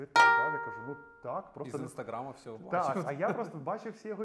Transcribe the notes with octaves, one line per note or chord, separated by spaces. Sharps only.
G4 A#4